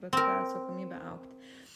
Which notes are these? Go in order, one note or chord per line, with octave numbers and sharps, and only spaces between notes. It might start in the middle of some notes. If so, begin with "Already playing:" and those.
C4 A#4